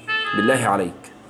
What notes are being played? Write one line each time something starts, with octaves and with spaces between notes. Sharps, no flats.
A4
G#4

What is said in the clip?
بالله عليك.